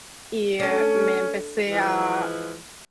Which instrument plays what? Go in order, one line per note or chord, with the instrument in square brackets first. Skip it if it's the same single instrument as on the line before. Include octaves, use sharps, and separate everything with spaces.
[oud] A3 D4 [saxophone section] C#4
[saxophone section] E3 F3 G#3